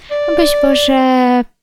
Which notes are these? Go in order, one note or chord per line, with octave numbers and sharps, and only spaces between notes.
D5